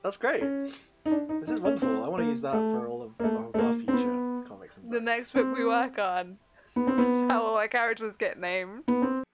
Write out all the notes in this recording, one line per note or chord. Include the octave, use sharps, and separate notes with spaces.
C#4
D#4
D4
D#4
D#4
C#4
C4
A#3
A3
A#3
A3
A3
A#3
C4
B3
C4
B3
C4
B3
B3
C4